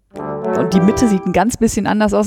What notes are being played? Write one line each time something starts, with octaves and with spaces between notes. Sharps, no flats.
D2 D3 G3
F#3 A3
G2 D3 E4 G4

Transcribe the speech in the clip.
und die Mitte sieht ein ganz bisschen anders aus.